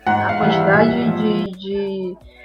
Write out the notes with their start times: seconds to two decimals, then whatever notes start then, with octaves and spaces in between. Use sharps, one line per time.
0.07 G#2 F#5
0.29 F5
0.40 E3 G3
0.50 E5
0.73 A#2 E5
1.06 F3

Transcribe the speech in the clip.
a quantidade de, de,